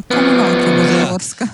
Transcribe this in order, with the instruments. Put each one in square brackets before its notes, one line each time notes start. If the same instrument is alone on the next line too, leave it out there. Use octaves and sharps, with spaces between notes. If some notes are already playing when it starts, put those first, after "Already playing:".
[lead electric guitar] F3 B3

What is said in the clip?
коммуналки города да, Орска.